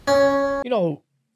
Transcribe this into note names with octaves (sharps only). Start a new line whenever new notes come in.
C#4